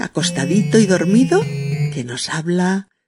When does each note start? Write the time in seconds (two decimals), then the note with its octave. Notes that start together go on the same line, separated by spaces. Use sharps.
0.21 F3
0.51 D3
0.81 F3
1.11 E3
1.42 C#3
1.72 D3